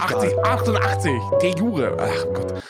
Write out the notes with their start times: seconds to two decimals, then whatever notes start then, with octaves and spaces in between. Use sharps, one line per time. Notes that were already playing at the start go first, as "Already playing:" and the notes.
Already playing: G2
0.13 B4
0.38 E5
0.61 B4
0.85 G5
1.08 B5
1.32 C#5
1.55 C#5
1.79 E2 B4
2.03 B4
2.27 F#2 B4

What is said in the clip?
80, 88, de jure. Ach Gott.